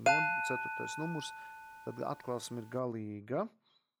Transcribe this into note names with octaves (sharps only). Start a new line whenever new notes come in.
F5 A5 F#6 D#7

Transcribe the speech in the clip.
No, 4. numurs. Tad atklāsme ir galīga.